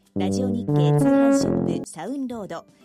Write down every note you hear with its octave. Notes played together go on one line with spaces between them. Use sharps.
G2
D3
C#4
F1